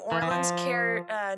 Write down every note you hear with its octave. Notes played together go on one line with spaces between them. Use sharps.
E3
E3
F3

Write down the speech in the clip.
Orleans car- uh,